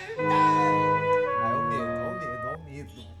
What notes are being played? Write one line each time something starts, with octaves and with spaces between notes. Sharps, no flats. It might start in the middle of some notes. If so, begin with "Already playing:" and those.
G#2 D#3 B4
A#2 C#5
D#5